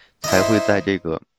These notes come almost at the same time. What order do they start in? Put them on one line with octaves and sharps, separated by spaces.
D#5 E4 C5 D#4